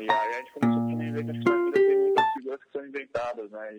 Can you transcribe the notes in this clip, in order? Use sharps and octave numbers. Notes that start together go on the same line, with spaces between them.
A#5
A#2
F4
G4
A5